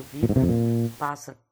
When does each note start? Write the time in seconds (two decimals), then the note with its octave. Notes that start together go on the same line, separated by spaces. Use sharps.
0.23 A#2
0.29 G#2
0.36 C3
0.42 F2
0.49 A#2